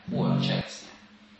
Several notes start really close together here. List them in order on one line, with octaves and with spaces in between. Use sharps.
F#3 A#3 C#3 E3